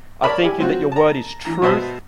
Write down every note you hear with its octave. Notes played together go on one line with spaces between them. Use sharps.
A#4 C#5 D5 A5 B5
E4 G4 G#5
F#3 C4 F4 F#4
A5 A#5
E3 A#5
B2 B3 C5 E5 A5 D#6